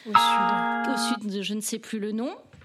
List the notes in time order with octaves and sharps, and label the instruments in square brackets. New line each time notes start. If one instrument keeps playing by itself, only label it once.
[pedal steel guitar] A#3 G#4 A#5 E6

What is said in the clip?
Au sud. Au sud, je ne sais plus le nom